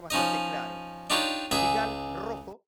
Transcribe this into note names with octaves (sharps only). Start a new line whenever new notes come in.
F3 C#4 D#4 D#5
D4 D#4 F4 G4 C#5
C#2 G#4 E5